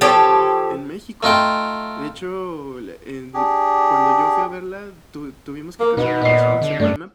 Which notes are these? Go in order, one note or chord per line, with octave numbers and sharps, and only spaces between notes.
F3 G4 A4 C#5
A3 D#4 F4 G5
D4 G4 G#4
A#3
B2 B3 D#4
A#2 D#5 C7
D3
G2 A3 D4